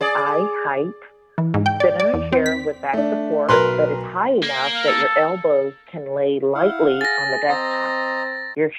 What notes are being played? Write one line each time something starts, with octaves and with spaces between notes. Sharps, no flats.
G#4 D5
E3
G#2
G5
D5
D5
E2
C4
B6
A3 D4
B1 A#4 B4 C6
A#3
F5
A4
E4 F5 F#5
G#4 A6 A#6
C4 D#5 A#5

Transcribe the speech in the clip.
eye height. Sit in a chair with back support that is high enough that your elbows can lay lightly on the desktop. Your